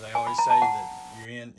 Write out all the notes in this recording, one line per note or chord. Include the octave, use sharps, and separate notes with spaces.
G#5
B5
A#5
A5
F#5